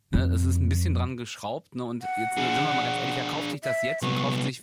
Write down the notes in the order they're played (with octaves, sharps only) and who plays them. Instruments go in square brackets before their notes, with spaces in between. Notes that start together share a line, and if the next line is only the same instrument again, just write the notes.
[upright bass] F2
[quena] F#5
[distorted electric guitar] D4 G#4
[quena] E5
[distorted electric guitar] C2 B3 [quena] C#6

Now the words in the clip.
Ne, es ist ein bisschen dran geschraubt, ne? Und jetzt sind wir mal ganz ehrlich, wer kauft sich das jetzt und kauft sich,